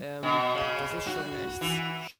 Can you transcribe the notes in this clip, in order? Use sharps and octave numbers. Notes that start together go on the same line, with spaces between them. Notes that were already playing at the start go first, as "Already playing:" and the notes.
B2
C#3
F#4
E3